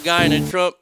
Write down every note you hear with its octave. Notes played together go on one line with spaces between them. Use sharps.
D2